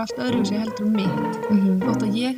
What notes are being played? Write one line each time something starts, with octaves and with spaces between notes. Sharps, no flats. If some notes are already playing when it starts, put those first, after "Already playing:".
A#4
A2 E3 G3 B3 A#4
B4
A4
D3 F3 A3 D4 A#4
A#4
A4
A#4
B2 G#3 C4 D#4 A#4